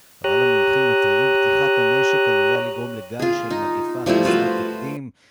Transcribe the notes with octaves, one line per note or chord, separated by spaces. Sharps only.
G4 C#5 A#5 D#6 F#6
F4 G#4
D#4
F3 G3 A3 E4
F4 F#4 B4 C5